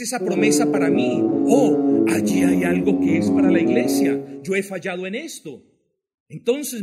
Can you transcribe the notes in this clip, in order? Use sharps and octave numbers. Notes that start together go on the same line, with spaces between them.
F#3
F3
D3
D3
C#3
A2
B2
A2
D3
C#3
D3
C#3
A2
G#2
G#2
F#2
F2
F#2
F2
F#2
G#2
F#2
A2
A2
B2
C#3